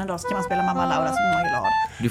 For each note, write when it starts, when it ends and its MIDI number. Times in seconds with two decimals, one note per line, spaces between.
0.24 0.47 71
0.50 0.71 79
0.74 1.14 60
1.16 1.42 77
1.44 1.58 80
1.64 1.84 81